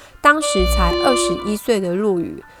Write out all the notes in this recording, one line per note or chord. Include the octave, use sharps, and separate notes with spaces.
D5
A#1
F4